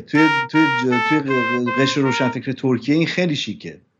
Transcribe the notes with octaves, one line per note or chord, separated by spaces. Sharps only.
A#4
A#4
A4
C5
C5
A#4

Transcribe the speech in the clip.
توی توی توی قشر روشنفکر ترکیه این خیلی شیکه.